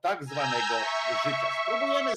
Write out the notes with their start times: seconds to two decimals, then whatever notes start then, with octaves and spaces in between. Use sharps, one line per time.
0.25 G#5 A#5 E6 G6
0.73 E5 C#6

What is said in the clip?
tak zwanego życia. Spróbujemy,